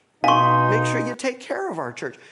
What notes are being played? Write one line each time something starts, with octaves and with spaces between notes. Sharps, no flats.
B2 D#4 F5 G#5 C6 C#6